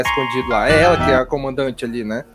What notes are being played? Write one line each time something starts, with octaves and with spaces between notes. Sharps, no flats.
G#5 A#5 C6 C#6
F5
G1 E3 F#3 D6 F#6 A6
G4 G#5 E6 G6
E2 B2 D#4 G4 E5